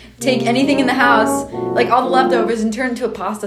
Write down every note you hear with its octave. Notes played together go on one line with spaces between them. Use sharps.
C3 A#3
G2 C#3 E3 F#3 D#4
D#2 G#2 G#3 C#4
F#2 B2 F3 A3 F#4 A4
D3 F#3 A#3 B3 F4